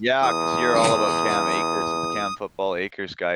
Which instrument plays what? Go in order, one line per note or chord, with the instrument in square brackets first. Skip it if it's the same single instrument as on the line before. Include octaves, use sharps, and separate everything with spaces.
[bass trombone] E2 [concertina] D#6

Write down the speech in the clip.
Yeah, because you're all about Cam Akers, this Cam football Akers guy.